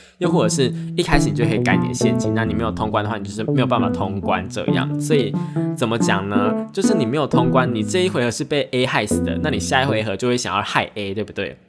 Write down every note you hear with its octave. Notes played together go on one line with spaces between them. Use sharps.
E3 F3
D3 E3
E3
B2
F3
B2 A3
A2
E2
F2
G#2
E3
D3
C3
B2
A2 B3
F2
G#2
E2
F2 A3
B2
D3 F3
C3
D3
D4
B3
F3
E3
F3
B3
A3
B3
A3
E3 B3
A2
G#2
F2 B3
A2